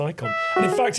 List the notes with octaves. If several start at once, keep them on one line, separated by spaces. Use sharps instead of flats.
E5
F#4
G#4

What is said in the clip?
icon. And in fact,